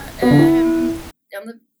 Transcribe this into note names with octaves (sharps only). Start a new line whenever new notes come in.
B3
D3
E4